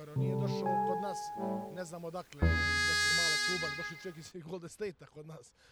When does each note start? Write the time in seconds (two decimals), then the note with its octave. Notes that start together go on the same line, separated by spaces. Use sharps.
0.16 C3 G3 A4
0.66 G#5
1.36 A2 G3
2.42 E2 G#4